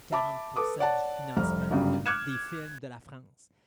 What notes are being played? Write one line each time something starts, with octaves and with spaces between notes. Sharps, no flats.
E5 A5 B5 D6
A4 B4 D6 D#6
C#5 D5 F#5 A5
F1 C2 F6
G1 F#2 C#3 G3
D6 F6 F#6 G#6 C#7 E7